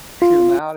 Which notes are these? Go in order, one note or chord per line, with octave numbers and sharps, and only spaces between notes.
F4